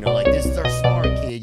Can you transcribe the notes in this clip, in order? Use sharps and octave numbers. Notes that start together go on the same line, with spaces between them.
B2 D5
C2 C#5
C2
B2 D#5
B2 D5
C2 D#5